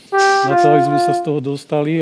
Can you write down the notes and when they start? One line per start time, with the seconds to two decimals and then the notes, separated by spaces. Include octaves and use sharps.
0.13 G4
0.50 F4
0.87 F4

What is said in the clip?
na to, aby sme sa z toho dostali.